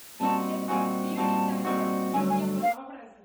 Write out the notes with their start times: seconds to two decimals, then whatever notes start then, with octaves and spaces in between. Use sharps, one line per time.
0.20 A#2 G3 C4 D#4 F#4 A5
0.68 A#2 G3 C4 D#4 F#4 G#5
1.17 A#2 G3 C4 D#4 F#4 A5
1.65 A#2 G3 C4 D#4 F#4
2.14 G2 D3 F#3 A3 G#5
2.30 G#5
2.63 F5